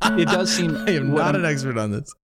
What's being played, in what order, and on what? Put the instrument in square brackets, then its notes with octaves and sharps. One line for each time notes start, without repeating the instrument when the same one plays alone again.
[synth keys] A3 C#5 F#6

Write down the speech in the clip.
it does seem i am not I'm- an expert on this.